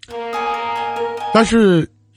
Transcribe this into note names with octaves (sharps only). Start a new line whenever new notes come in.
A#3 A#4
C#5 G#5 D#6
A#4
D#5 G#5
A#4
D#5 G#5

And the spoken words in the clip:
但是，